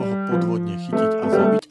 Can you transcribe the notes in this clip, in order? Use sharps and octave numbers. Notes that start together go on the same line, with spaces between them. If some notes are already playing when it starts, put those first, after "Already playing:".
Already playing: G3
F3
A3
A3
G3
A3